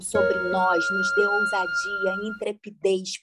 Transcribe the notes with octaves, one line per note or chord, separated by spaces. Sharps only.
A#4 C#5 F6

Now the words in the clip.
sobre nós nos dê ousadia, intrepidez,